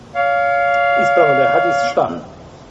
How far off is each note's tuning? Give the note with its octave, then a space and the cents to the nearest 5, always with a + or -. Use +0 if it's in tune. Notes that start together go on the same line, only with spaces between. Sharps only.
C#5 +30 F5 +0